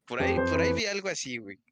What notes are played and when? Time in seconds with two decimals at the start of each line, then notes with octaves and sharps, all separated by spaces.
0.19 F2 G4
0.37 F2 C5
0.54 E3 B4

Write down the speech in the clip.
Por ahí, por ahí vi algo así, güey.